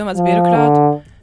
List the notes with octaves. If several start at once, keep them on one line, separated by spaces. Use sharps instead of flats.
F3
D3